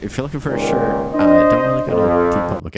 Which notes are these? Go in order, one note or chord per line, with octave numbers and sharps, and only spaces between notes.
C#2 A#2 D#3
D4 C5 D#5
F2